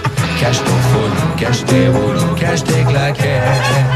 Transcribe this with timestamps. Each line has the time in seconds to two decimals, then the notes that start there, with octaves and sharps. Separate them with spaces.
0.24 F#2 C3
1.70 C4